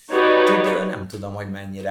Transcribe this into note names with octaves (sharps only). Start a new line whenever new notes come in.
D#4 F#4 G4 B4 C#5 D5